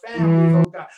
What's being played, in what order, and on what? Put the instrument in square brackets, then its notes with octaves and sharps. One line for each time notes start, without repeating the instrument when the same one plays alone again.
[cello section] E3